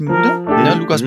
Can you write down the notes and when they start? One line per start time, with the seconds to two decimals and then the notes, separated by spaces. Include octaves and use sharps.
0.09 F3 A#4
0.47 A3 D4 G4 A4